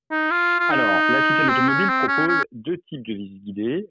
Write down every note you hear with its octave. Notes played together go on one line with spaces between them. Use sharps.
D#4
F4
F4
D#4
C4
C#4
C4
C#4
C#4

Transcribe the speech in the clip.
Alors, la Cité de l'Automobile propose deux types de visites guidées.